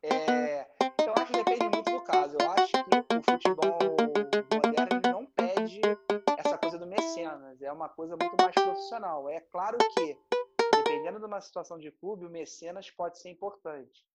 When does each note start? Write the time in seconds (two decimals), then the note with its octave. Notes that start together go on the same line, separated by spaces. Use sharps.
0.11 C4
0.28 B3
0.81 C4
0.99 D#4
1.17 E4
1.34 F4
1.47 F#4
1.61 F4
1.73 E4
1.87 F4
2.13 F#4
2.40 F4
2.57 F#4
2.74 C4
2.92 B3
3.10 A#3
3.28 B3
3.45 F#3
3.62 G3
3.80 G3
3.98 A#3
4.15 G#3
4.33 G#3
4.51 A3
4.64 A#3
4.77 B3
4.91 B3
5.04 B3
5.39 A#3
5.57 A3
5.83 G#3
6.10 G#3
6.27 D4
6.45 D4
6.63 E4
6.98 E4
8.21 F4
8.39 F#4
8.57 G4
9.80 A4
9.97 B4
10.32 B4
10.59 A#4
10.73 A4
10.86 A#4